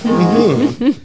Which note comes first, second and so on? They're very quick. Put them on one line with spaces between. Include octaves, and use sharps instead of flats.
D#3 G#3 G#2